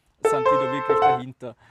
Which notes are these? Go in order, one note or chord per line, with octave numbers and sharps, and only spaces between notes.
A4
C5
A4
F#5